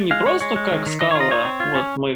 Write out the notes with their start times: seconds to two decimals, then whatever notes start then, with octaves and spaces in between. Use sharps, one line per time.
0.11 G#3 F5
0.26 G#3 C#5
0.41 G#3 C#5
0.56 G#3
0.72 D#3
0.86 D#3
1.01 D#3 D#5
1.11 C#5
1.15 F4
1.20 D#5
1.31 D#4 C#5
1.45 C4
1.60 F4
1.75 C#4